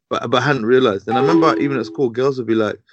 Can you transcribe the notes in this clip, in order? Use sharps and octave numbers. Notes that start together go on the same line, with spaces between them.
G5
G#4
E4